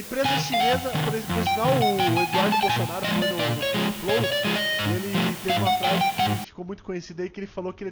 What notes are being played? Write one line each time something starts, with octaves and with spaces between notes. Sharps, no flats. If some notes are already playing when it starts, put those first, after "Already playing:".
C3 D#3 G#5
F5
F2 F#5
C3 D#3
F2
G5
C3 D#3
F#5
A#2 G5
G#5
F3 G#3 A5
A5
G5
A#2 G#5
F3 G#3 D#5
D5
A#2 D5
C#5
F3 G#3
A#2 C#5
C#5
D5
F3 G#3
D#5
G#2
F3 A3
G#2 F5
F#5
F3 A3 G5
G5
G#2 F#5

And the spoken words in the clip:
Empresa chinesa, por, por sinal, o Eduardo Bolsonaro foi no, no, no Flow e ele teve uma frase que ficou muito conhecida aí, que ele falou que ele